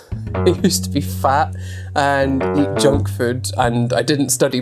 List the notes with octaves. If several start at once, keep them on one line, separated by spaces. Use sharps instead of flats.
A2
E2
F#2
F#2
E2
F#2
G2
A2
G2
B2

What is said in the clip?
I used to be fat and eat junk food, and I didn't study